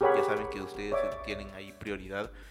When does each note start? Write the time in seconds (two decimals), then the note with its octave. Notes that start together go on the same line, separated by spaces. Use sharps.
0.01 G4 G#4 A#4 C#5 F#5 B5
0.92 C#5 D5 E5 D6